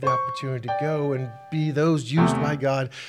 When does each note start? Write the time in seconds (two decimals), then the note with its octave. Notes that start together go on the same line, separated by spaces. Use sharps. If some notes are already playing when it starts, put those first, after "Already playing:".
0.03 C5 C#6
0.68 D5 G5
2.17 E2 C3 A3